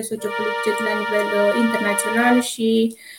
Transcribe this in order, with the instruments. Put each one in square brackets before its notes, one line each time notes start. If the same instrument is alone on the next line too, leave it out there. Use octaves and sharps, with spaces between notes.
[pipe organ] A#4 D5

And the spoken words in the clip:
sociopolitice de la nivel uh, internațional și